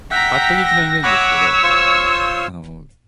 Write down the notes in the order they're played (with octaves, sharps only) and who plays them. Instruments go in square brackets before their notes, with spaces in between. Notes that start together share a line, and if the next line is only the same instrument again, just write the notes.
[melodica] E5 F#5 G5 [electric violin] A#5 B6
[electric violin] A#6
[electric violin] C#5 E6 [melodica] F#5 B5 D6
[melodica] F4 C5